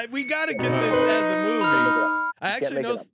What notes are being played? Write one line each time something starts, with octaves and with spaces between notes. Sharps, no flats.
C#7
B2 D#4
B4 C5
B5 F6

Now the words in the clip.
We got to get this as a movie. Make it up. I actually know.